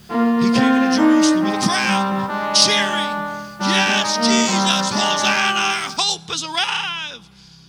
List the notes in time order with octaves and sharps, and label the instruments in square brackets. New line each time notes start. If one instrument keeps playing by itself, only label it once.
[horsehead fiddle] A#3 [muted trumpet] F4
[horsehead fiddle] C4 [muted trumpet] F4
[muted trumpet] D4 [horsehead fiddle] D#4
[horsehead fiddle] G#3 [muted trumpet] C4
[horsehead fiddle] G3 [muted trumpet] C4
[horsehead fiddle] G#3 [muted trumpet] D4
[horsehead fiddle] G3 [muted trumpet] D4
[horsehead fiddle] G#3
[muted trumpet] D#4
[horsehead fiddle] A#3
[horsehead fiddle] G3 [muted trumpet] C4
[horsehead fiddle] G#3 [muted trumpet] D4
[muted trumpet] G4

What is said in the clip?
he came into Jerusalem with a crowd cheering, Yes, Jesus, Hosanna, our hope has arrived.